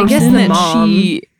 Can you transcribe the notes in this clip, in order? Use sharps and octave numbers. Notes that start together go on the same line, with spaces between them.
A3
E3
G3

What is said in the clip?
I guess the that mom. she